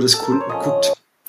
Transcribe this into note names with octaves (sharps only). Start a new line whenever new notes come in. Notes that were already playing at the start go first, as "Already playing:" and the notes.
A4
A#4
C5
C#5
F3 A3 C#4 D#5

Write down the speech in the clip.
des Kunden guckt.